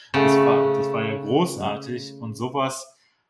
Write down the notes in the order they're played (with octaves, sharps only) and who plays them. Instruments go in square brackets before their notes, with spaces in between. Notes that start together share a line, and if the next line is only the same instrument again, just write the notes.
[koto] C#3 A3 F#5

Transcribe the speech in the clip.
Das war, das war ja großartig und sowas